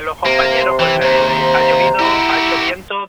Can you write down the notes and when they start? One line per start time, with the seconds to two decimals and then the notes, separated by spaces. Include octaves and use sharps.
0.25 C3 A#3
0.60 C6
0.79 E3 G5
1.02 D#2 C5 A#5
1.99 E4 F#4 G4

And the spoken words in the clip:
los compañeros, pues eh, ha llovido, ha hecho viento,